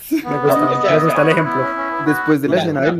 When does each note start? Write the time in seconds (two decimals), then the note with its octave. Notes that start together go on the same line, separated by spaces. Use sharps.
0.24 B3
0.54 D#5
0.85 E5
0.99 D#5
1.15 C#5
1.30 B4
1.44 B3 E4
1.61 C#4
1.75 C#4
1.90 B3
2.06 B3 F#4